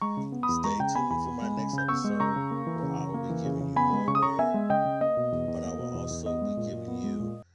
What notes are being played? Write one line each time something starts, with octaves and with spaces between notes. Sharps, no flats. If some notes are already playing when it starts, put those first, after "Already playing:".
G#3 A#5 C#6
C#3
B3
B5 D#6
E2
G#3 A#5 C#6
C#3 G5 A#5
B3 G#5 B5
E2 G#5 B5
B3
G#3
C#3
C#3 G6
B3 C#6 E6
G#3
C#3 A#5 C#6
C#3
A#3
E3
C#3
C#3
A#3
E3
C#3
C#3
B3 G#5 B5
G#3
C#3 C#6
D#6
C#3 A#5 C#6
B3 E5 G#5
G#3
C#3 D#5 G5
C#3
A#3 D#5
B2
E2
E2
A#3
B2
E2
E2
B3 D#5
G#3
A#2
A#2
B3
G#3
A#2